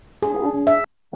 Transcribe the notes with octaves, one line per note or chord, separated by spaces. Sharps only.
G#4
E5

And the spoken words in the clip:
Heeh.